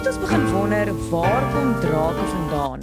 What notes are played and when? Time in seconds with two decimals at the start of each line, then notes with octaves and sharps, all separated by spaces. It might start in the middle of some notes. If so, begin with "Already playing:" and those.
Already playing: G2 D#3 A3 A#4
0.30 A2 A3 C4
1.23 C3 G3 A#3 D5
1.55 A#4
1.86 A4
2.08 D4
2.17 D3 A3 C4 D#4
2.48 D4